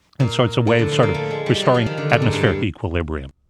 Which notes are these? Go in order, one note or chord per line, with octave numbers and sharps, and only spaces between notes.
A#2
A2
D3
F3
A#3
A3
G#3
G3
F#3
F3
D#3
D3
A2
G#2
G2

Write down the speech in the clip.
And so it's a way of sort of restoring atmospheric equilibrium.